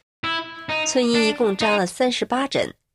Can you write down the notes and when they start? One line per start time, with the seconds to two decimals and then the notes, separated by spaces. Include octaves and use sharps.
0.24 E4
0.69 D#4
1.15 D4
1.61 D#4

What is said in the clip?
村医一共扎了三十八针，